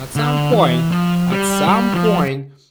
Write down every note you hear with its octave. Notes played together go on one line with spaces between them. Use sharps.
D3
E3
F3
G3
G3
F3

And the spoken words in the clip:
at some point, at some point